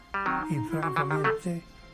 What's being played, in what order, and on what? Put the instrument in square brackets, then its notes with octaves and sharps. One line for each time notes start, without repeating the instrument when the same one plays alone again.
[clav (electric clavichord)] G3
[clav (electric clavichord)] D#3 F#3 [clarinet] C4
[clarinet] D#4
D#4
E4
[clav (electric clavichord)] E3 [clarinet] F#4
[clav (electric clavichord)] E3 [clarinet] F#4
[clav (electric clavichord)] D#3 [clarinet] G4
[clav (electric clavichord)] F#3 A3 [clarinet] A4